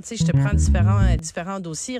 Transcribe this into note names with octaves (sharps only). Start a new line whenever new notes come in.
E3
C#3
D#2
C#2
G#2
A#1